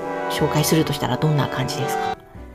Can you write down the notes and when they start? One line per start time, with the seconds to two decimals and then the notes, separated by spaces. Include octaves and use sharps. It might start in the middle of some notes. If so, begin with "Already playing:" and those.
Already playing: F#2 E3 G3
0.11 F#4
0.66 F#2 D3 G3
1.22 E4
1.78 A2 F#3 G4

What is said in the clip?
紹介するとしたらどんな感じですか？